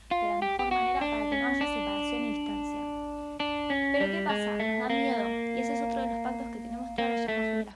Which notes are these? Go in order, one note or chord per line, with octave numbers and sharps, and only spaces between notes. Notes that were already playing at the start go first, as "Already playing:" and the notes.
F4
G4
G4
F#4
D4
C#4
D4
D4
C#4
G3
G#3
A3
A#3
A#3
A3